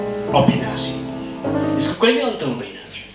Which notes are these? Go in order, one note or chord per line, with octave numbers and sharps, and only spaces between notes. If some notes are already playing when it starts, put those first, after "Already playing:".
Already playing: B1 A#2 G3 G#3
C2 C3 E3 A3
G#1 G#2 D#3 C#4
D4
D#4